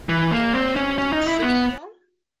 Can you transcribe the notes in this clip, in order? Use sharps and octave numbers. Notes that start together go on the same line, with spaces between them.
E3
A#3
C4
C#4
C#4
D#4
E4
B3